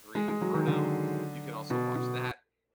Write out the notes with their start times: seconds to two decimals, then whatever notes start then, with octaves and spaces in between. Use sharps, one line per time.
0.15 G#3
0.28 G#3
0.41 F#3
0.54 D#3
0.67 D3
1.70 B2
1.95 B2